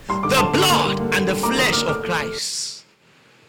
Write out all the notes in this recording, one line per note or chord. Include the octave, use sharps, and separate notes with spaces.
G3 C6
D3 D6
D3 A5 C6
D3
A#3
G3
A#3
G3
G3
A#3 A#5 D6
D3 C6 D#6
A#3 D6 F6
A3 D6 F6
A3
A3